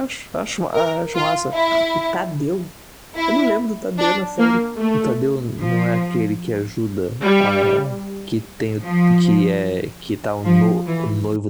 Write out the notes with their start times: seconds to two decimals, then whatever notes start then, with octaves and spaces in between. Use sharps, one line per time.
0.75 A#4
1.15 F4
1.56 E4
3.18 E4
3.98 D4
4.39 A#3
4.79 A3
5.60 F3
7.22 G3
8.84 F3
10.46 F3
10.86 E3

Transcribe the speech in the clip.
acho, acho, acho massa. O Tadeu? Eu não lembro do Tadeu na série. O Tadeu não é aquele que ajuda a. que tem que é que tá o no, noivo